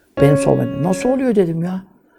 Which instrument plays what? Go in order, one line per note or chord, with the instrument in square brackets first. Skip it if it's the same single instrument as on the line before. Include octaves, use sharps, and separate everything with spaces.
[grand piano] C#4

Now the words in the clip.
Benim sohbetim. Nasıl oluyor dedim ya.